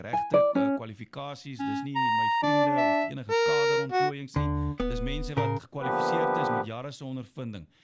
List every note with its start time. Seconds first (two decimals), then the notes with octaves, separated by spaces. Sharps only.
0.13 G#5
0.34 D5
0.55 C#4
1.59 C#4
1.96 A#5
2.43 D4 D5
2.77 E5
3.30 A#4
3.92 F#4
4.36 D#2 D3
4.80 D1 B3
5.37 A2 C#3 A#4
5.80 D3 F3 A#3 B3 G4 B4